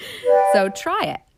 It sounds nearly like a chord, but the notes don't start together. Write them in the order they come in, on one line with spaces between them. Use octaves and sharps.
B4 D5 G5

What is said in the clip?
so try it.